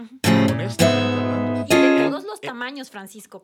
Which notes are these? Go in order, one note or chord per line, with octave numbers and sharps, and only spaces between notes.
A2 C#3 F3 G3 A3 G#4
A#2
G#2 G#3 B3 D#4 G4 E5
C#4 F4 G#4 A4 C#5 D#5